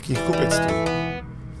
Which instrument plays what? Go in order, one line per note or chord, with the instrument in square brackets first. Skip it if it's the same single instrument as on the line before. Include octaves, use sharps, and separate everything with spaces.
[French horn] E3 [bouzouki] G3
[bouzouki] G3
G#3
A3
B3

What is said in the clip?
knihkupectví?